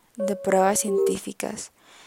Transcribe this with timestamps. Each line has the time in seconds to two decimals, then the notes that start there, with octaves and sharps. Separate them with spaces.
0.20 C#5
0.88 G4
0.98 A#4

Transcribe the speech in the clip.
de pruebas científicas